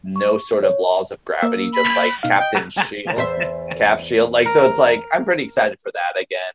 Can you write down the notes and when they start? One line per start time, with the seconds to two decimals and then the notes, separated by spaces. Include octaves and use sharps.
0.16 C#6
0.63 C#5
1.42 A#3 E6
1.73 B5
2.23 B2 D#4 F5
2.38 D#5 G5
3.16 E2 C5 E5
4.46 A#4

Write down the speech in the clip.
no sort of laws of gravity, just like Captain Shield, Cap Shield. Like, so it's like I'm pretty excited for that again